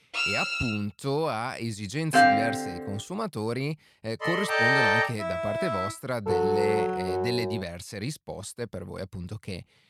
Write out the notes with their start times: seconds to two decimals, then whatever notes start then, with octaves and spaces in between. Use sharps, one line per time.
0.14 E6 F6
2.13 D3 C4 G4 F5
4.21 A4 D5 D#5 B5 C6
4.48 A4 D5 D#5 G5 A5 A#5
5.19 E4 E5
6.26 F#3 A4
7.06 F#2